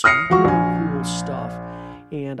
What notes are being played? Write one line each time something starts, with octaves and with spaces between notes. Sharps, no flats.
D#6 F6 A#6 C7 C#7
F3 F#4 C#6
A#1 G#5